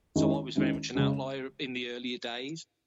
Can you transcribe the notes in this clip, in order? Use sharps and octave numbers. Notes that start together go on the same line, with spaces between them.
D#3 G#3 C#4 E4
D#3 G#3 C#4 E4
C#3 G#3 C#4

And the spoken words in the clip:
So I was very much an outlier in the earlier days.